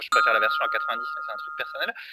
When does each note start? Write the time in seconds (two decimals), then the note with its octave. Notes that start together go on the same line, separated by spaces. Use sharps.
0.12 D#6 F6